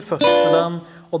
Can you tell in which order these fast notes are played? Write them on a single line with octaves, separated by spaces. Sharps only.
D4 B4 F4